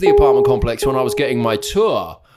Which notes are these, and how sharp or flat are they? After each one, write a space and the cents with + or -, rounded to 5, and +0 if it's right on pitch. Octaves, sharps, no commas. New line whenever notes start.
G#4 -30
G#4 +0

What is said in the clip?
the apartment complex, when I was getting my tour,